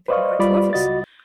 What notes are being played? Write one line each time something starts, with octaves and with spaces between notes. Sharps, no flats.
B4 C5 D5 D#5 F5 C#6
G3 F4 D5 B5
C#2 F#4 D#5 A6